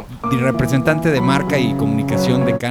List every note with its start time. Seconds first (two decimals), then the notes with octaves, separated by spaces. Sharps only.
0.24 A#3 D6
0.54 E3
0.85 E3
1.16 F#3 B5
1.47 C#3
1.80 C#3
2.10 F#3 C#5
2.18 B4
2.27 C#5
2.41 A#2 C#5